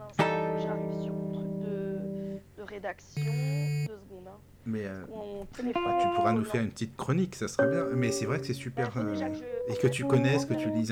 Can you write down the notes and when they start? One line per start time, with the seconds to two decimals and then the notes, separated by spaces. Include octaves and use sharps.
0.19 E3 G3 D#4 A4 A5
3.17 D3
5.62 B3
5.76 F4 F5
7.59 C#4 G4 C#5
8.99 D#4
9.50 B4
10.01 C#4
10.49 D#4